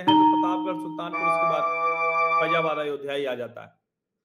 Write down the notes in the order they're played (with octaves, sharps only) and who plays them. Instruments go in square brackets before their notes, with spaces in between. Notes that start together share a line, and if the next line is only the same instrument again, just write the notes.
[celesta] D#4 A#5 G7
[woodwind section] E3 D6